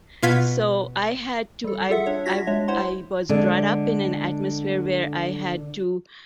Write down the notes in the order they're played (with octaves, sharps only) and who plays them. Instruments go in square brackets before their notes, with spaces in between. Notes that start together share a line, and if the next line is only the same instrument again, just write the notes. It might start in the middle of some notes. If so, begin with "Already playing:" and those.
[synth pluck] B2 F4 G#6 B6
[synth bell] G3 A4
F4 G#4 A4 E5 F#5
D4 C#5 E5
F4 F#4 G#6 A#6 B6
G#3 D4 C#5 E5
E4 C5 C#5 F#5 C6
[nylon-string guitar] D3 G#3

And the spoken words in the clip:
So I had to I I I was brought up in an atmosphere where I had to